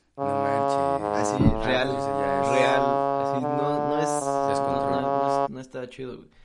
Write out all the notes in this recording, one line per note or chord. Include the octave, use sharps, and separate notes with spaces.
C#3
G#2
A2
C#3
D3
C#3
C#3